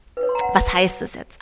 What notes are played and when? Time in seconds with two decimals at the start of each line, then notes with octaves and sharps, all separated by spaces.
0.17 B4
0.23 C#5
0.29 C6
0.35 A#5
0.41 F#5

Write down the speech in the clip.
was heißt es jetzt?